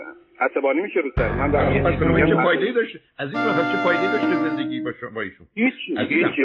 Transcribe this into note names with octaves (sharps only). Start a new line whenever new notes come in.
F#1 E2
C#3
E3
B2 D4 F5
D#4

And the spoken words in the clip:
عصبانی میشه رو سر. من دارم پس برای چه فایده داشته عزیز من پس چه فایده داشته زندگی با شما با ایشون؟ هیچی هیچی.